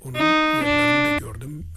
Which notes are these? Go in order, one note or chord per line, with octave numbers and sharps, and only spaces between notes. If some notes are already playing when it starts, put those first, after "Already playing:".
D#4
D4